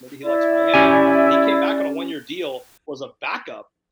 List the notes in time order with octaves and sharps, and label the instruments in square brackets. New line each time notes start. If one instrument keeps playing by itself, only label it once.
[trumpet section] E4 [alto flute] D5
[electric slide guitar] C#4 G4 G#5